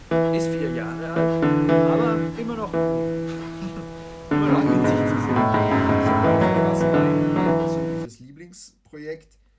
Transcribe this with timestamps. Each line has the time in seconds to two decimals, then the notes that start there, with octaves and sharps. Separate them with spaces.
0.11 E3
1.16 E3
1.42 D3
1.69 E3
2.74 E3
4.31 D3
4.49 C#3
4.66 B2
4.84 G#2
5.29 B2
5.36 A2
5.54 G#2
5.71 F#2
5.89 G#2
6.06 A2
6.24 E3
6.41 F#3
6.54 E3
6.81 E3
6.94 D3
7.36 F#3
7.46 E3